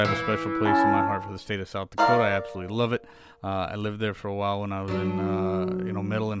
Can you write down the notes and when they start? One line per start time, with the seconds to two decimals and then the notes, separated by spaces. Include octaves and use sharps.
0.05 E3
0.65 C#4 A5 B5
1.98 A#4 D5 F5 A#5
4.88 F#3 D4